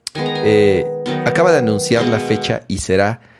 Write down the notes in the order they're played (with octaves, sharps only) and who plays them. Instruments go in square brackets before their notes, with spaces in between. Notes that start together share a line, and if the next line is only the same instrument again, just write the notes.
[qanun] D#3 G#3 B3 G#5
A#5
G#5
D#3 F#3 B3
B2 G#3 B3 F5